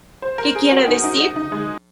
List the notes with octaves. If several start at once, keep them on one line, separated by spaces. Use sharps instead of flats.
C5
A#4
G#4
F#4
D#4
D#4
D#4
D#4
G#3